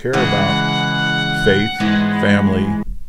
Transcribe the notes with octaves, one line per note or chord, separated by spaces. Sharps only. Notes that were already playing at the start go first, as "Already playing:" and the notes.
C#3 E3 G#3 F#5
G#2 E3 G#3 B3